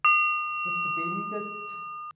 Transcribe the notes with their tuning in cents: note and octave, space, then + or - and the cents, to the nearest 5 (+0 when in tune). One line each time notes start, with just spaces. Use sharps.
D#6 -40